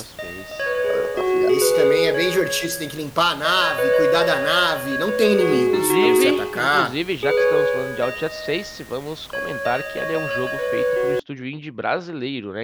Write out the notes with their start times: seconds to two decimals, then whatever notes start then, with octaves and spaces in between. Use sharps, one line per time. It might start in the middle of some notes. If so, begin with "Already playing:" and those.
0.19 D#5
0.51 D#5
0.60 C#5
0.66 B4
0.75 C#5
0.84 G#4
1.17 F#4
1.49 G#4
1.62 B4
1.75 G#4
2.14 C#5
3.45 D#5
3.56 D#5
3.61 C#5
3.78 B4
3.94 C#5
4.21 D#5
4.27 C#5
4.43 C#5
4.59 D#5
4.76 C#5
4.92 C#5
5.08 B4
5.25 G#4
5.38 G#4
5.41 F#4
5.73 D#4
5.90 F#4
6.06 G#4
7.23 G#4
7.29 B4
7.37 C#5
8.03 D#5
9.33 C#5
9.65 D#5
9.98 C#5
10.15 D#5
10.31 C#5
10.47 C#5
10.59 B4
10.63 C#5
10.79 B4
10.96 F#4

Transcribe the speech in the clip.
of Space. A galera tá afiada. Esse também é bem divertido, você tem que limpar a nave, cuidar da nave, não tem inimigos pra Inclusive, você atacar. inclusive, já que estamos falando de Out of Space, vamos comentar que ele é um jogo feito por um estúdio indie brasileiro, né?